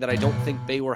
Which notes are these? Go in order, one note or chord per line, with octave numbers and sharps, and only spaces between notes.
G#2
F#2
B2